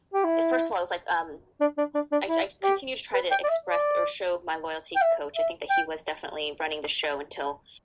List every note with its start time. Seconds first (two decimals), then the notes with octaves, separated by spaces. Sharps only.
0.14 G4
0.25 E4
1.61 D4
1.78 D4
1.95 D4
2.12 D4
2.29 E4
2.63 G4
3.14 B4
3.31 G5
3.44 D5
3.49 E5
3.66 D5
4.96 G5
5.02 E5
5.36 E5
5.70 G5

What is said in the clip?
First of all, I was like, um, I, I continue to try to express or show my loyalty to Coach. I think that he was definitely running the show until